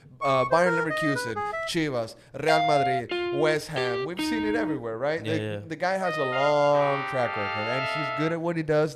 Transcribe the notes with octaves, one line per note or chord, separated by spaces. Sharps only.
C#6
C5
A#4
D#5
B4
G#4
E5
F5
F4
G4
D#4
D#5
F5
C4 D4 D#4 G4
A4 D#5 F5
E5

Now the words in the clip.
uh, Bayer Leverkusen, Chivas, Real Madrid, West Ham. We've seen it everywhere, right? Yeah, the, yeah. the guy has a long track record, and he's good at what he does.